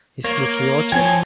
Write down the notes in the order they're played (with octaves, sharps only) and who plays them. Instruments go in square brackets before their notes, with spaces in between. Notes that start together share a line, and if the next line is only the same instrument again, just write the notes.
[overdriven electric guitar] A#3 [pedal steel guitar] C#5
[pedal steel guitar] F3 G#5 [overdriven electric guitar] C#5 G5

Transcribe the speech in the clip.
izključujoči.